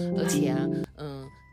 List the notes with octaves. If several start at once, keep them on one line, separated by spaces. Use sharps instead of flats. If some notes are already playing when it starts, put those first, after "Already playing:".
Already playing: F3
G3
D3
E4